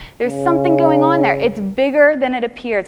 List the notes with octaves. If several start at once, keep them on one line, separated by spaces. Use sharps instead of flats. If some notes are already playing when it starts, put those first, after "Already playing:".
C#3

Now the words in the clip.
There's something going on there. It's bigger than it appears.